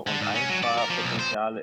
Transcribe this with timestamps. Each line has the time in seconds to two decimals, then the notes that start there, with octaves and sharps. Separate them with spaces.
0.07 D3
0.21 G#2
0.34 C#4
0.49 F#3
0.63 D5
0.78 A#4
0.90 F3
1.04 B1
1.19 C5